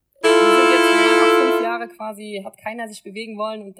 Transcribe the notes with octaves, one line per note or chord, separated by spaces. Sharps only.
E4 F4 A4